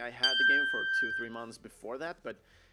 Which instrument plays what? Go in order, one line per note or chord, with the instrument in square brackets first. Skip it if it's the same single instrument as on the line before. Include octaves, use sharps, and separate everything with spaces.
[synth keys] G6